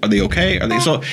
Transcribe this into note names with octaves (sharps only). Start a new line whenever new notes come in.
B1
C#2 F#2
F4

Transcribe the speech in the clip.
Are they okay? Are they so?